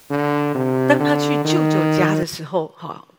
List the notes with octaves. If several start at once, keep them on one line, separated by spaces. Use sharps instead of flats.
D3
C3
D3
D#3